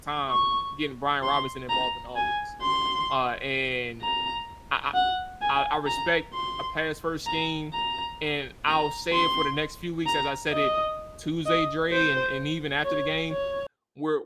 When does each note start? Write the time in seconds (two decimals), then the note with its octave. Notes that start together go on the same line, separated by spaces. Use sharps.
0.30 C#6
1.23 C6
1.70 A#5
2.16 G#5
2.62 C6
4.02 A#5
4.94 F#5
5.41 G#5
5.87 A#5
6.34 C6
7.27 A#5
7.73 A#5
8.67 A#5
9.13 C6
10.06 A#5
10.52 D#5
11.46 D#5
11.92 C5
12.85 C#5
13.32 C#5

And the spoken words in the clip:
time getting Brian Robinson involved in the offense. Uh, and I, I I respect a pass first scheme, and I'll say it for the next few weeks as I said it Tuesday, Dre, and, and even after the game we're